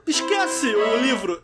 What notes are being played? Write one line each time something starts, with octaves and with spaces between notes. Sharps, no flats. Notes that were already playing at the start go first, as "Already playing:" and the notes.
C4 E4 C5
G#3 A#3 C#5 D#5 E5 B5